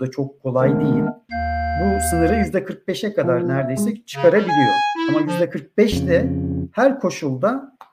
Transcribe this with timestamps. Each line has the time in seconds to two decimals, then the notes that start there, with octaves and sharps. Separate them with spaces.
0.60 D#3 G#3 A3 B3 D4 A#4
1.31 D#2 F5 G6
3.23 F3
3.56 E5
3.77 G#3
4.15 C#3
4.35 G3
4.49 G#5
4.95 E4
5.27 F3
5.92 F2 C#3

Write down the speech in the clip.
da çok kolay değil. Bu sınırı %45'e kadar neredeyse çıkarabiliyor. Ama %45 de her koşulda